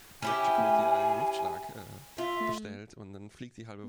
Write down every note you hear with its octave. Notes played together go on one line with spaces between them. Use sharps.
C#4 E4 G4 G#5
F4 E5